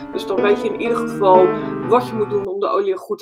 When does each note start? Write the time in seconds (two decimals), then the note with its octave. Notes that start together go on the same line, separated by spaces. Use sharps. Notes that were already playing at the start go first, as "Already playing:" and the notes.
Already playing: C#3 D4
0.13 A3
0.37 C#3 B3
0.61 C#3
0.85 D#3 A#3
1.10 D#3
1.34 G#3 A3
1.58 C3
1.83 B2
2.07 B2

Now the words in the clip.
Dus dan weet je in ieder geval wat je moet doen om de olie goed